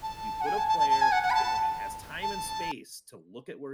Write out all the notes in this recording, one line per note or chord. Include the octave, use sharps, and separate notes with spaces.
A5
F#5
G#5
A5
A5
A5
A5
G#5
F#5
F#5
B5
A5
A5